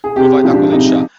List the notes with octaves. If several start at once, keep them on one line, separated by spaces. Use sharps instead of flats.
G#4
C3 G4
F3 G#3
D4
C3 D#4